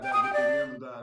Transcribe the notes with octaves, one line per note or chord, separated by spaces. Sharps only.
G5
D#6
G5
D5